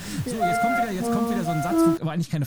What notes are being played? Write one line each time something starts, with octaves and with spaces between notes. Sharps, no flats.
F5
A#3
F5
E4